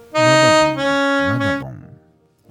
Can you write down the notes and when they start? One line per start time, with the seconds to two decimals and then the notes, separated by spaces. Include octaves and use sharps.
0.14 D#4
0.77 C#4
1.40 C#4